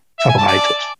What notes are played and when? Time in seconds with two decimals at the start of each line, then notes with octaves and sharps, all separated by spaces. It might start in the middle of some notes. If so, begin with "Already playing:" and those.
0.19 E5
0.29 G#5
0.38 A5
0.47 D5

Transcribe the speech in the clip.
verbreitet.